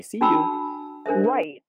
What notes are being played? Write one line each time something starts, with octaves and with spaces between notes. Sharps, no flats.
D4 F#4 G5 A5 B5 E6
D4 A#4 C5 E5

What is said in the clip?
see you." Right.